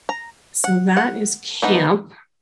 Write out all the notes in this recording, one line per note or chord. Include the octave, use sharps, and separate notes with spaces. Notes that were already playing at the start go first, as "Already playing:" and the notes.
A#5
F#5
F#5
E3 B3 D#4